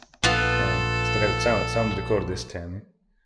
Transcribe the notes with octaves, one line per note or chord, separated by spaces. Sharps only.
A#1 B3 F4 A4